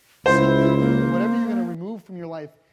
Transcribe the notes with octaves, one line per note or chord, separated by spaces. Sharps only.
C#2 E4 C5
A#3